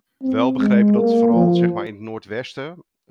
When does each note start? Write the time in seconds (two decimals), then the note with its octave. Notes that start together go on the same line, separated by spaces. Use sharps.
0.23 C4
0.59 G#3
0.96 A#3
1.33 F3